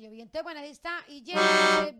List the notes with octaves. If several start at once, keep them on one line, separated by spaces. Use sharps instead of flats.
F#3 G3 D#4